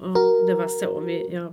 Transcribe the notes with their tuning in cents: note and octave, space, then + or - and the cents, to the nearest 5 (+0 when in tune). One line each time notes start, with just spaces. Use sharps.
F#4 +15 A#4 +0